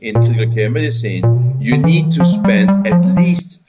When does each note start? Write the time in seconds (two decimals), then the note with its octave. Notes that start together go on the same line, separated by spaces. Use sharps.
0.15 A#2
1.23 A#2
1.36 B2
1.48 C3
1.60 C#3
1.72 D3
1.84 E3
1.96 D#3
2.08 E3
2.20 F3
2.32 G#3
2.45 G3
2.57 F#3
2.68 G3
2.92 F3
3.05 F#3
3.17 F3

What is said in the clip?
in critical care medicine, you need to spend at least